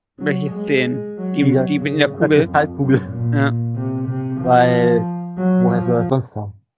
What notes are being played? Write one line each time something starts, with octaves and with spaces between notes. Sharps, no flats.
F#3
G#3
F#3
F#3
C#3
F#2
F2
F#2
A#2
C3
C3
F3
F#3
F3